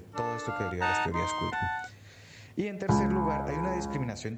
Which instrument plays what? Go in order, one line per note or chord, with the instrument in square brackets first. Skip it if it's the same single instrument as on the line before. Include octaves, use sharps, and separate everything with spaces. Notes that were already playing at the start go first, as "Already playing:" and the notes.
[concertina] D4 [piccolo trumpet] A4
[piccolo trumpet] F5
[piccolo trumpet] D#4 [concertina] F#5 A5 A#5
[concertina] D#4 [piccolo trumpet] C6
[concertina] F#5 [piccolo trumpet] A5
[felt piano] C#2